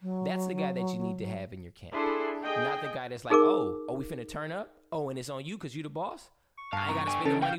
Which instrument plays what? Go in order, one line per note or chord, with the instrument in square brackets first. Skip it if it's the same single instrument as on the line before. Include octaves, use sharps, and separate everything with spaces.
[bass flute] F#3
[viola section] D4 E4 G#4 A4 C6
G#4 D#5 G5
[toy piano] D#4 G#4 A#4 D6
[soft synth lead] C#6
[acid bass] G2 [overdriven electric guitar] F5 [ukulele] A5
[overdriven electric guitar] C3 E3 [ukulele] A#5
[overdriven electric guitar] D3 G4 [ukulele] G#5
[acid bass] C#3 [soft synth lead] C#4 [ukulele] A4
[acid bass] C#3 [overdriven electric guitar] C#4 F5 [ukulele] G5 [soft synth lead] G6